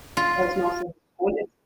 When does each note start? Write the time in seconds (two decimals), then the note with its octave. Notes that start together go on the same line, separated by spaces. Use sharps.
0.17 F4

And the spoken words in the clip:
das nossas escolhas,